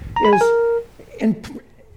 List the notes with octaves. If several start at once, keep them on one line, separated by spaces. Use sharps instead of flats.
A#5
B5
G#5
A#4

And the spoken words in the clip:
is and